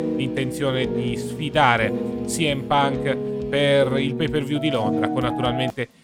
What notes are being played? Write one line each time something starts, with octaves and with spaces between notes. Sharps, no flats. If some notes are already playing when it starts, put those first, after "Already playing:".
Already playing: D#3 F#3 A#3 B4
F#4
G#4
B2 F#3 A#3 A#4
A#2 G#3 B3
C#3 G#3 B3 G#4
B2 A#3 A#4
E5
D#3 A#3 F#5
F#5
G#5
F#5
E5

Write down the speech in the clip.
l'intenzione di sfidare CM Punk per il pay per view di Londra, con naturalmente